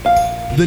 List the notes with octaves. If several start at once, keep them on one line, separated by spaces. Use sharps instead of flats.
F5